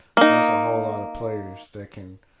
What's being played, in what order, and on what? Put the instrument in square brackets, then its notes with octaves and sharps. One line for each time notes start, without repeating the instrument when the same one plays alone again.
[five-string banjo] A#3 D#4